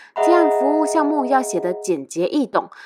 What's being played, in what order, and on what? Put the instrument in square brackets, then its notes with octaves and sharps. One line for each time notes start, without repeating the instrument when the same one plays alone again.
[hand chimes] G#4 D#5 E5 F#5 A#5 B5